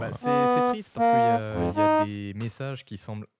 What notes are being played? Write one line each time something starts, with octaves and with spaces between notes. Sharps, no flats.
B3
A#3
F2
D#4